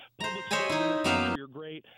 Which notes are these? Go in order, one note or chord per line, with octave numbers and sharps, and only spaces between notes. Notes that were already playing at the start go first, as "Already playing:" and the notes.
C5 A#5
C5 C#5 D#5 E5 G#5 B5
D#4 E4
F#2 A#3 B3 E5 F5 G5